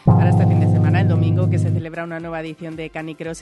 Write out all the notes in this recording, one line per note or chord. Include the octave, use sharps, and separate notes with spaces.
G#2 B2 D#3 F3